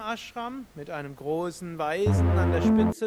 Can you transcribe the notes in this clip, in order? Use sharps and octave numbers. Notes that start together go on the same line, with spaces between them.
G2
F2
A3
F2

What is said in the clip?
Ashram mit einem großen Weisen an der Spitze